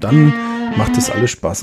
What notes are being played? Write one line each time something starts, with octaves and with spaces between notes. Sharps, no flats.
A#3
A#3
A3
B3
C4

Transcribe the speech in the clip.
Dann macht das alles Spaß.